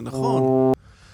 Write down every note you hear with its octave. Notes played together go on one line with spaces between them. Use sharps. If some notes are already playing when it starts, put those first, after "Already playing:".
C3